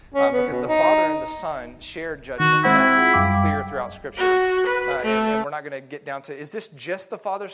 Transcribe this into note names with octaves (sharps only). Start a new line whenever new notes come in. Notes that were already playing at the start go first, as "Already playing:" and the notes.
C#4
B3
B2
D#4
D#3 F#4
G#3 C4 E4 C5 F#5
G5
F4 G#4 F#5
F#2 G3 F5 G5 D6
F#4
B4
A3